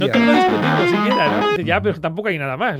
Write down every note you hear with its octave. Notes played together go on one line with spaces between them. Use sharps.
A#3
F#4
G#2
D#2
F4
G#3
B5
G#2
G#4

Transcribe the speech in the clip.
Nosotros no discutimos siquiera, ¿no? Dices, ya, pero tampoco hay nada más.